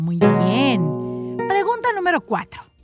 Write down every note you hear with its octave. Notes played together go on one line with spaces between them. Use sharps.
B2 F#3 G#3
A#4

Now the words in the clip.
Muy bien. Pregunta número 4.